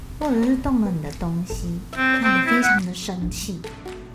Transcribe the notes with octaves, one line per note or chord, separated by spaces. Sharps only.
C4
C4
E4
F#5